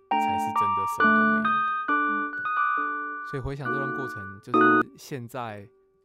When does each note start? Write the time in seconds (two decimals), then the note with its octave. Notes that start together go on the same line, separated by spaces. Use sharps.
0.11 A3 D4 A4 G5 A#5
0.56 A#5 D6
1.00 A3 D4 A4 D6 F#6
1.45 D#6 G6
1.88 D4 A4 D6 F#6
2.33 F#6
2.45 D#6
2.56 D6 F#6
2.77 D4 A4
3.65 A#3 D#4 F#4 A4 D6 F#6
4.54 A#3 D#4 F#4 A4 D#6
4.61 F#6